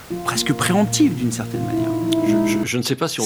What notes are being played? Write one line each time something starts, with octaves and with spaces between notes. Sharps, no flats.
F3 F4
A#3
A#2
A#2
F3
A#3
A#2 F4
E4
A#2
D#4
F3
E4
D#4
G#3 E4